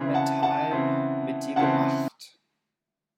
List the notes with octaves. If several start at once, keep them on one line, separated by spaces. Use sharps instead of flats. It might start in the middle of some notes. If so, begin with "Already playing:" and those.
Already playing: C#3 E3 C4
F#5 A5
F#5 A5
C#3 E3 C4
C#3 E3 C4 F#5 A5